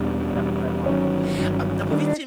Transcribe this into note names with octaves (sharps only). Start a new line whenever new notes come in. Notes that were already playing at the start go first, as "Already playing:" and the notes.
Already playing: E2 B2 G3 D4
E2 B2 G3
G1 G2 D#3 F#3 C#4
G1 G2 D#3 F#3
D#3 G3 D4